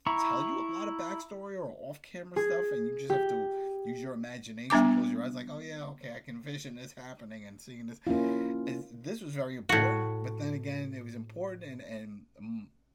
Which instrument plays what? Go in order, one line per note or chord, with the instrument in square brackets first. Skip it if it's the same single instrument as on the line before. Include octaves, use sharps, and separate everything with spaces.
[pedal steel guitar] E4 A#5 B5 C#6
[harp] G#4
G4
[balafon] G3 B3 D4 G#5 D6
[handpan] A#3 C#4 E4 F4
[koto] A2 F#4